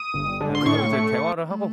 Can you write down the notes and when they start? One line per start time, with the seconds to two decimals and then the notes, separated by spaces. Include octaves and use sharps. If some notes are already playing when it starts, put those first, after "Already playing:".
Already playing: D#6
0.14 G1
0.41 D3
0.55 C6
0.66 A2 C#6
0.93 A3